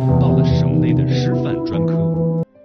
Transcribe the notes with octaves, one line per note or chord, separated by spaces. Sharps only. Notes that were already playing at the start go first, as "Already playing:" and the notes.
Already playing: C3
E2
C3
E2
D#3
C3
B3
E4
E4
E3
E4
E3